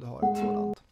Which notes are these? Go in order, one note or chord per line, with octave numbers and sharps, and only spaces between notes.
G#3 F#5
G#3